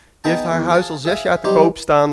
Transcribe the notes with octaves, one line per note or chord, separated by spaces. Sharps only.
B3 D#4 G#4 G5 A5
E2
G#4 F5 A5
G#4 E5 F5
F#3 G3 C4 D#4 G4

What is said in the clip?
die heeft haar huis al zes jaar te koop staan.